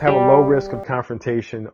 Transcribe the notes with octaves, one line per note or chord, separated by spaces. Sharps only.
G3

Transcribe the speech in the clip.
have a low risk of confrontation